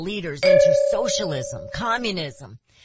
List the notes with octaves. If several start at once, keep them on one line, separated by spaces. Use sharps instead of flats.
C#5 D5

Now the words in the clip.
leaders into socialism, communism.